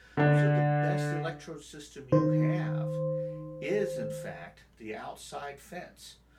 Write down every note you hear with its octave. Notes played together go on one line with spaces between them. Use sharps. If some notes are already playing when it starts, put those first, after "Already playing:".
D3 D4
D#3 C5